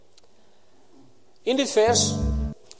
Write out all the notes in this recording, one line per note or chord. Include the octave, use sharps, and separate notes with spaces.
G2 D3 A3
C2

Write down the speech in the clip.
In dit vers